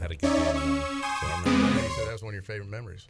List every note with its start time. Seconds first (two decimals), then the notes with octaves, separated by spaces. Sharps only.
0.23 C#4 D#4 C#5 D5 E5
0.54 C#4 C#6 E6
1.02 G#5 C6 C#6 D#6 G6 E7
1.45 C#3 G#3 B3 C4 D6 D#6
1.77 C#5 C6